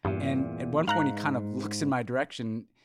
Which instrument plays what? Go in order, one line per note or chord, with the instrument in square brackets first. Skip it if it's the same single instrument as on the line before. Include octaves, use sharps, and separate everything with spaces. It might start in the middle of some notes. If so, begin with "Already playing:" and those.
[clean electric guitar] E2 A#2 [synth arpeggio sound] G2
[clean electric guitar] G#2 [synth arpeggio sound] F5 A#5 F#6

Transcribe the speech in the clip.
And at one point, he kind of looks in my direction